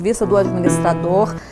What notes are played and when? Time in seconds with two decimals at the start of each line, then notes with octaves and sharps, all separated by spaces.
0.23 B2
0.45 E4
0.66 E3